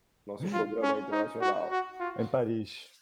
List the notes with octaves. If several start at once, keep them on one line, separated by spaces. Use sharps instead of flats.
F4
C#4
D#4
F#4
F#4
F4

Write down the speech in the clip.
nosso programa internacional. Em Paris.